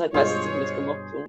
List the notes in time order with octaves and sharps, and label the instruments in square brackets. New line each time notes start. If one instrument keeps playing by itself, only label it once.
[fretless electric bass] G2 B2 [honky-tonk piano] G#3 F4 [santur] G#4 C5 [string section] C#5